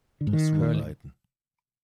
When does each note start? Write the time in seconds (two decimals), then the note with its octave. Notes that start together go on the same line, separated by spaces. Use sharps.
0.21 D3
0.27 G#2
0.33 D#3